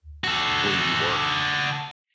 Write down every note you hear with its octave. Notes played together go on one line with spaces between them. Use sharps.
F#4 A4